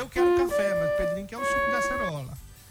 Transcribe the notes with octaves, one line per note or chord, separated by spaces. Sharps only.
F4
D5
C#5